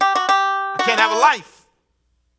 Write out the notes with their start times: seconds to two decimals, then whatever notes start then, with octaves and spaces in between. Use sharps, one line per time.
0.01 G4
0.15 F#4
0.29 G4
0.79 F#4
0.98 E4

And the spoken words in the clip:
I can't have a life.